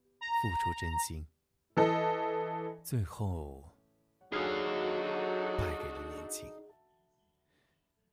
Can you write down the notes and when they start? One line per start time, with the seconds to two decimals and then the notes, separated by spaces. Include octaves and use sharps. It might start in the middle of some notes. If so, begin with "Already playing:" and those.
0.21 A#5
1.77 E3 A4 D#5
4.32 F#3 D4 D#4 F#4 G#4 A4 F5